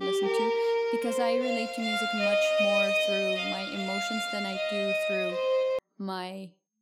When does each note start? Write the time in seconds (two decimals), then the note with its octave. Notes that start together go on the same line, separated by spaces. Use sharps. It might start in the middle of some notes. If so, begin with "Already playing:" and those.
Already playing: G4
0.25 A#4
1.04 C5
1.43 F5
1.81 F5
2.20 D#5
3.37 F5
3.76 F5
4.54 D#5
5.31 C5